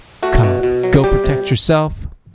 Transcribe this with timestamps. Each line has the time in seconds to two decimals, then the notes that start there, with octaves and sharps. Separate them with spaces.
0.23 A3 F#4
0.43 B2
0.63 B2
0.83 F#3
1.04 G3 G4
1.24 C3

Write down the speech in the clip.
Go protect yourself,